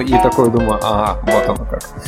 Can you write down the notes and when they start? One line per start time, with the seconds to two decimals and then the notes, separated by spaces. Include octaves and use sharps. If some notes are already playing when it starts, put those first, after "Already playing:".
0.11 E4 F#5 A#5
0.59 C5
1.27 F#4 G4 B4 E5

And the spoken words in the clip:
и такой думаю, ага, вот оно как.